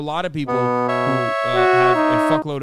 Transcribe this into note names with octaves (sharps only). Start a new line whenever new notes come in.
B2 B3
C#5 E5
F#4
D#4